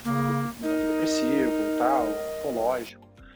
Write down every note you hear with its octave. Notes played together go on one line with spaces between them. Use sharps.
C#3 A#3
D#4 A#4 D#5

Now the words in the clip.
imunodepressivo e tal, oncológico.